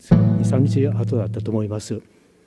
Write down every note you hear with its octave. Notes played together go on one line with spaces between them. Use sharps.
A2 E3 F#3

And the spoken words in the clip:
23日後だったと思います。